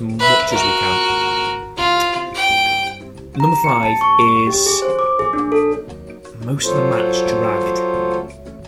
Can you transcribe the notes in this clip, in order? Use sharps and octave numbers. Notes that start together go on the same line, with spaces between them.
B4 E5
F#4 A#4
F4
G5
A#5
C#7
A5
C#6
G4
G#4
C5
D6
G#4
D4
A4
F#3 F4 A4 C5 C#5